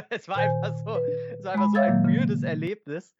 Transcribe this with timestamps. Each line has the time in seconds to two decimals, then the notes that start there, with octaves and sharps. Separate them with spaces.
0.35 A#2 D#3 C5 G#5 G6
0.95 B4
1.54 G#3 B5
1.75 C#5 E5 F5 E6 G#6 A6
1.88 A#2 D#3 F#3 A#3
2.05 C#3 A#3